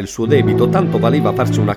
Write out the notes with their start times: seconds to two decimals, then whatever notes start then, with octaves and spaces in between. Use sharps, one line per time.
0.20 A2 E3 F#4
0.78 G4
1.07 F#4
1.35 A2 E3 D4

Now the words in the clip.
il suo debito, tanto valeva farsi una